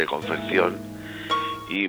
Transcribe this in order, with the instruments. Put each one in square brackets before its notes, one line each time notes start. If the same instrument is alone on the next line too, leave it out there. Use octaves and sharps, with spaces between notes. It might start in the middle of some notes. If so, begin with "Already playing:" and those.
[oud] G#2 E3 A#3
[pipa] A#4 C#6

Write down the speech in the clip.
de confección y